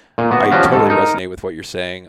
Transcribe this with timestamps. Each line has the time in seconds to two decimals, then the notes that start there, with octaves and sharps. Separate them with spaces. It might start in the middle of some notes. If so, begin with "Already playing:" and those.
0.18 A#2
0.31 B3 F#4
0.51 F3 G3 C#4 F#4 F5
0.74 G#2 A4
0.90 D#4 A#4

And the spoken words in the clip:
I totally resonate with what you're saying.